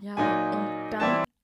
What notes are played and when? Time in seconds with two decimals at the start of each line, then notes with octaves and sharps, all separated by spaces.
0.17 A#2 F#3 A#3 D#4 G#5
1.00 E3 G3 C4 E4 A5